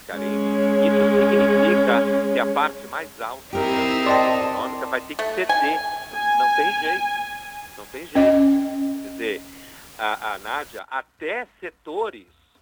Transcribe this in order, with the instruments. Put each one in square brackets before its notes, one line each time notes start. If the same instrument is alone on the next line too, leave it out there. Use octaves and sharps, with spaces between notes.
[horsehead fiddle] G#3 C#4
[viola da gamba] C4 D#4 E4 [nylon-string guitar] G4 A#4
[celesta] C5 G5 C6 [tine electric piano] D5 D#5 A5
[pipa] A3
G#5
[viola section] G#5
[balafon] C#4 D#5